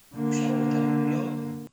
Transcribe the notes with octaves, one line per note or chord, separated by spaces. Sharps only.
D3 A#3